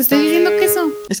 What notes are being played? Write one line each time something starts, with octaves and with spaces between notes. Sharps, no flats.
G#3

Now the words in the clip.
estoy diciendo que eso. Es